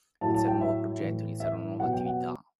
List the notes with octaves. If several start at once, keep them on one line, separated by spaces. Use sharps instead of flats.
A2 F#3 A5
A5
G5
E5
A2 E3
E5
B2 F#3 F#5
G5
F#5